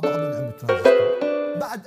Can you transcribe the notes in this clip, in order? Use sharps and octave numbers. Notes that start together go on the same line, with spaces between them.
D4 A4
F#4 A#4 C5
F#4 G#4 B4 C5 E5
D4